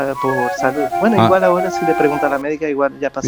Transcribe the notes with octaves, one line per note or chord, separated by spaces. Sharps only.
B5 C#6
C#5
F#5 G#5
C#4 F5 G5
E5 F#5
F4 F5 G5
F#5 G#5
F4 F5 G5
E5 F#5
F4 E5 F#5
F5 G5
E4
C5